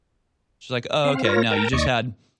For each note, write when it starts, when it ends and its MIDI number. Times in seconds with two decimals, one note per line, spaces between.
1.05 1.22 60
1.05 1.22 77
1.25 1.42 65
1.25 1.42 70
1.25 1.42 73
1.25 1.42 94
1.51 1.68 70
1.51 1.68 79
1.51 1.68 81
1.51 1.68 82
1.72 1.87 39
1.72 1.87 74
1.72 1.87 75
1.72 1.87 85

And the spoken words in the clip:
She's like, oh, okay, no, you just had